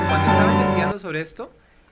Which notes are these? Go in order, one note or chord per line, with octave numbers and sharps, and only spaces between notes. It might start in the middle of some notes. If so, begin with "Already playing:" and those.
Already playing: F#2 E3 G3 A5
G5
G2 D3 F#3 A5